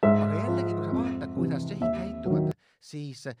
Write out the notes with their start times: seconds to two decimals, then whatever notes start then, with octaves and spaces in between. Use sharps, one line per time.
0.03 G#2 E5
0.47 F3
0.92 F2
1.37 C3 E3
1.81 D#2 E5
2.26 D#3 F#3